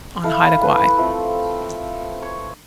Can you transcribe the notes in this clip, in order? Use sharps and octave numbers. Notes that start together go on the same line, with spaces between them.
E4 A4 F5
B4
F3 A3 C4
C#5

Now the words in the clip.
on Haida Gwaii?